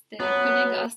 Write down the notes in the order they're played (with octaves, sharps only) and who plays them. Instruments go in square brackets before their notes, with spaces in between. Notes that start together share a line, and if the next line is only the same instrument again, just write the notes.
[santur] F#3 A5 B5 [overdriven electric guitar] B3